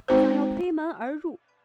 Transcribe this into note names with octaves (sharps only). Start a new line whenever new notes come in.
G#3 C4 D#4 F#4 C5